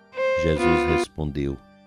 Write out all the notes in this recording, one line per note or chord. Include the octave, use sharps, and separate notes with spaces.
C5
B3 F4